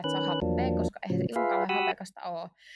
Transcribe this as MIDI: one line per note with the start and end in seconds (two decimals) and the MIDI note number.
0.04 0.40 51
0.04 0.40 61
0.04 0.40 71
0.04 0.40 90
0.42 0.88 40
0.42 0.88 53
0.42 0.88 54
0.42 0.88 58
0.42 0.88 62
1.10 1.27 45
1.10 1.27 49
1.10 1.27 53
1.10 1.27 54
1.36 1.65 65
1.36 1.65 68
1.36 1.65 71
1.36 1.65 76
1.36 1.65 77
1.69 1.91 66
1.69 1.91 67
1.69 1.91 78
1.69 1.91 83
1.69 1.91 87
1.69 1.91 88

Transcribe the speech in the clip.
et saa happea, koska eihän se ilma kauhean hapekasta ole.